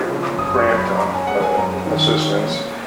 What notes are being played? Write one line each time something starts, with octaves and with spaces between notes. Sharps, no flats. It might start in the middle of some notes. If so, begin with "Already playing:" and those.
Already playing: F3
C#3
F#1 D#6
D#6
C#6
F#2
B5
C#4 A#5
G#5
G#3 F#5
G#5
F#2 A#5
D#3
C#4
A#3